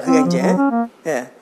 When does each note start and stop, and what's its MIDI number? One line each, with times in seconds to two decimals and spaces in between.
0.06 0.21 60
0.26 0.34 53
0.39 0.56 54
0.57 0.68 61
0.71 0.82 58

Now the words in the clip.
그게 이제. 예.